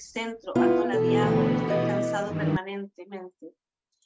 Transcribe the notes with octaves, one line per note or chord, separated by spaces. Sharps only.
B3 E4 F4
B2 E3 B3 A4
D2 G5
G4 D#5
G2 D#3 E3